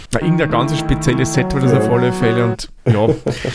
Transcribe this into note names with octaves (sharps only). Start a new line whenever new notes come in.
D#3
A3 E4
D#3
A3 E4
F#3
B3 F#4 C#5
F#3
B3 F#4 C#5